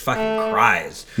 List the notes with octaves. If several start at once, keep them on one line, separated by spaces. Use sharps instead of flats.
A3